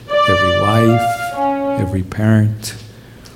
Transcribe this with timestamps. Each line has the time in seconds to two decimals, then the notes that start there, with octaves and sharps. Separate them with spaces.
0.11 D5
0.87 F5
1.34 C#4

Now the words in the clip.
every wife, every parent.